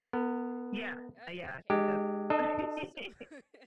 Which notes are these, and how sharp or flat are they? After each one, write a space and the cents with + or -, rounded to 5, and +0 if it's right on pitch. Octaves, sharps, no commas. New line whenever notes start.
B3 +0 A#4 -35
G#3 +0 D4 +45 G4 -5
D4 +40 A4 +0 D#5 +0